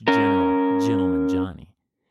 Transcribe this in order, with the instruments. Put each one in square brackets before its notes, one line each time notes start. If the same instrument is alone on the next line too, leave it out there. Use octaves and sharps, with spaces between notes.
[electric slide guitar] C#4 A#4